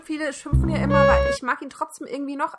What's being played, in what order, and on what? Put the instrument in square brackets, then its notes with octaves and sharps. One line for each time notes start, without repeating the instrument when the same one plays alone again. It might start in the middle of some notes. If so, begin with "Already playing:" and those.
[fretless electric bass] C2
[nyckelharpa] C#5